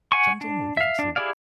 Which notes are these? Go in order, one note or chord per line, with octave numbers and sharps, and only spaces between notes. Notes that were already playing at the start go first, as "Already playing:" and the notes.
F#5 G#5 C#6
D4
E5 F5
D4
E4 G4 G#4 D5 F5